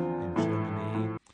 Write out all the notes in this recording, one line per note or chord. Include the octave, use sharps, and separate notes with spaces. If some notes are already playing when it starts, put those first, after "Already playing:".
Already playing: E2 D3 F3 C4 F4
A2 E3 A3
A2 F3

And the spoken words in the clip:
and Germany.